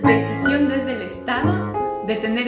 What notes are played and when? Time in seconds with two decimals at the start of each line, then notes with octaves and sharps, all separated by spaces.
0.04 A1 C#4 G#5 C6 A#6 B6
0.41 F#2 F#6
1.43 G#2
1.74 G#4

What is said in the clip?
decisión desde el Estado de tener